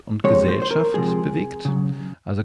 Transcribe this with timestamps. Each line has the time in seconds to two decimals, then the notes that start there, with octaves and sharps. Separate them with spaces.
0.24 C3 F3 G#3 C#5
0.48 C5
0.62 C5
0.71 A#4
0.94 C3 F3 G#3 G#4
1.65 C#3 F#3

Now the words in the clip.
und Gesellschaft bewegt. Also